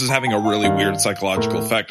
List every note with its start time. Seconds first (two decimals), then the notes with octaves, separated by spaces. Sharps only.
0.08 A#5
0.27 G5
0.44 F5
0.63 G2 D#3 F5
1.36 A2 A#4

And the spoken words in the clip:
is having a really weird psychological effect.